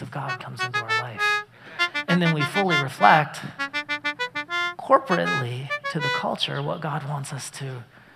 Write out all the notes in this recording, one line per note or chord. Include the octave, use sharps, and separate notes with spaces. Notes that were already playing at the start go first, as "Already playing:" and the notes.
F#4
F#4
G#4
A4
G#4
F4
D4
C#4
D4
F4
D4
F4
D4
C#4
D4
D4
D4
B4
D4
F4
F#4
G#4
D5
C#5
B4